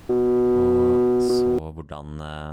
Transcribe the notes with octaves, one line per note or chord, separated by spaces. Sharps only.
B2
B2